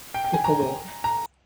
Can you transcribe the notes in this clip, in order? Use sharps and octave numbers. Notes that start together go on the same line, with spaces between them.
G5
G5
G#5
A#5
A#5